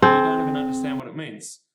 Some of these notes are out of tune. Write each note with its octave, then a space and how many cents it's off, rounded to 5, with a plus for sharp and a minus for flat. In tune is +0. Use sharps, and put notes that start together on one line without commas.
C4 +0 G#4 +35